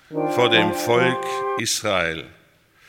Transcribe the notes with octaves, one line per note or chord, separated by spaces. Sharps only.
D#3 D4 F4 C5 G5
F3
F3 G4 C5 G5 C6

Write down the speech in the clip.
vor dem Volk Israel.